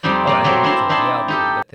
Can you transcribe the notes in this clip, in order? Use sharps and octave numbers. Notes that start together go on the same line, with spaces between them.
F2 G3 C4 D#4 D5
A#3 D5
F#3 A3 A#3 C4
D4 E4 A5 A#5 C6
D#4 E4 D5 A5 C6
D#4 G4 A4